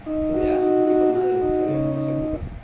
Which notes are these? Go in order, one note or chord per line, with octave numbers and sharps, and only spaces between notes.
D#4
F#4
D#4
F#4
F#4
D#4
C#3
D#4